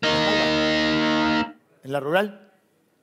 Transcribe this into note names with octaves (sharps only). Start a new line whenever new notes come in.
A#3 D#4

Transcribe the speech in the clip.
¿En el Malva? ¿En la rural?